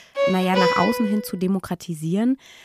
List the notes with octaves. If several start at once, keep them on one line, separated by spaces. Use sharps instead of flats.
C#5
B4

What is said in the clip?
naja, nach außen hin zu demokratisieren.